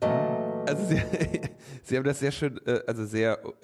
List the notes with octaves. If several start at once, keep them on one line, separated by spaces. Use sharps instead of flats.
A#2 E3 F#3 A3 D#5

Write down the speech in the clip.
Ja. Also sie, sie haben das sehr schön, äh, also sehr,